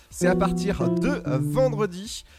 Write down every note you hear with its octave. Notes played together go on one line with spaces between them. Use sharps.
F3 B3 F#4
F3 E4
D3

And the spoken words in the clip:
c'est à partir de vendredi.